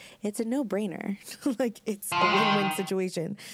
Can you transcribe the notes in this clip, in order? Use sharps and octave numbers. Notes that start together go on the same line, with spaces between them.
F3
G#3
D#3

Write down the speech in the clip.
It's a no brainer. like it's a win win situation.